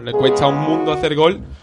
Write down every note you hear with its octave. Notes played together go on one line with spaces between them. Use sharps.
C#2 C#3 G#3 B3 G#4
F#4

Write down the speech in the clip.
Le cuesta un mundo hacer gol.